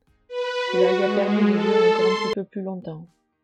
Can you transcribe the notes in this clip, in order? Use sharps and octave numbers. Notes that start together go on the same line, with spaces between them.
B4
F#4
G#3
A4
C6